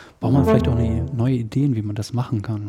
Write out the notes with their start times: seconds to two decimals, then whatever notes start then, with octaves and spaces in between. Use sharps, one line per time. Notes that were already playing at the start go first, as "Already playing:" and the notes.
0.21 F2
0.33 F2
0.45 A3
0.57 E2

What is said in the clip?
braucht man vielleicht auch neue Ideen, wie man das machen kann.